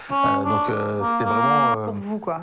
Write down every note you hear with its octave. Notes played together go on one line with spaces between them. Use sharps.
C#4
D4
A#3
A#3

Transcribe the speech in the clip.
Euh, donc euh, c'était vraiment pour vous quoi.